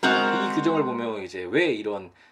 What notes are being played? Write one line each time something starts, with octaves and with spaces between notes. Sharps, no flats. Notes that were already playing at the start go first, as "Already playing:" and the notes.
G#3 C4 F#4 A#4